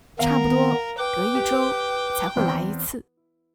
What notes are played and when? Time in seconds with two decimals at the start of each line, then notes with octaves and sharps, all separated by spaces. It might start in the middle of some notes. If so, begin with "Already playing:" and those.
0.19 D#3 B3 A#4 F5
0.98 B4 G5 D6
1.35 G4
2.37 E2 C4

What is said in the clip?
差不多隔一周才会来一次，